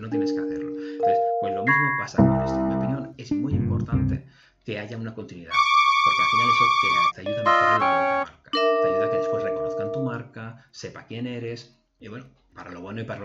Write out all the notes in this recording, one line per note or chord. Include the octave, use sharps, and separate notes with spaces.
D4 A#4
A#4 F5
B5 C#6 G#6 A#6 C7
C2
D4
F#1 G2 A#2
C#2 G2 C3 C4
C#6 D6
D5
F4 D#5 C6 E6
C#4 C#5 G5 C#6
D4 A#4 E5